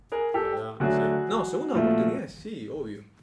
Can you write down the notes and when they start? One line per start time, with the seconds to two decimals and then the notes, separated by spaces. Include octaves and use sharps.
0.12 G#4 A#4
0.34 G4 A4
0.80 D3 F#3 A3 F#4 G#4
1.73 A#2 F3 A3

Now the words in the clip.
por la edad, no sé. No, segundas oportunidades, sí, obvio.